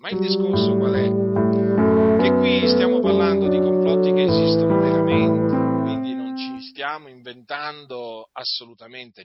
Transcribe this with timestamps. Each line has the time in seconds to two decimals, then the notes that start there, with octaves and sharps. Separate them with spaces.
0.12 F#3 G3
0.53 A2
0.95 A2
1.36 A2
1.78 F#2 A3
2.19 F#2 B3
2.62 A3 B3
3.03 F#2 G3
3.45 F#3 D4
3.86 A4
4.28 A2 E3
4.70 G3
5.12 A2
5.53 C4